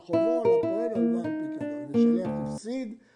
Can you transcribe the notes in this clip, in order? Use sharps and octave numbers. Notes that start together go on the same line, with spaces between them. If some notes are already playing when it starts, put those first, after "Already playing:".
E4
A#4
E4
A#3
D#4
D4
A#3
D2